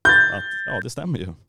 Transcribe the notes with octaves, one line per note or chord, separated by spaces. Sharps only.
G6 A6